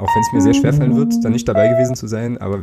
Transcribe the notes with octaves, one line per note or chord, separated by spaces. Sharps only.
A#5
C#4
D3
A#3
E5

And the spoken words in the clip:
Auch wenn es mir sehr schwer fallen wird, da nicht dabei gewesen zu sein, aber